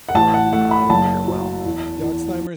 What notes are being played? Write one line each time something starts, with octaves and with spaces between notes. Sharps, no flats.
F#5
A1 A5
F#5
A3 F#5
B5
F#1 A5
F#3
E2
E2